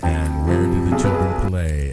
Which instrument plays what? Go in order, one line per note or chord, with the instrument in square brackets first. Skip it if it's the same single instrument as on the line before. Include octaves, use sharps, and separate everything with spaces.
[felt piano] F2 G5
C3 F3
B1 G#4
B4
G#4